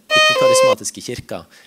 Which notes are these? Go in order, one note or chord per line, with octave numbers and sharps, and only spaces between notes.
D#5
C5